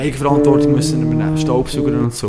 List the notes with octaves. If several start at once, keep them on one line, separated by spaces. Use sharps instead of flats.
D3
D#3
D3